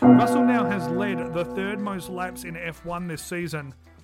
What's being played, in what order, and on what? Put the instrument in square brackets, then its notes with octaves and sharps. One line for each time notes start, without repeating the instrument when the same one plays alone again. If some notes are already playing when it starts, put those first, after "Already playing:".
[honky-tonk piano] B2 F5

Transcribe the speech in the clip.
Russell now has led the third most laps in F1 this season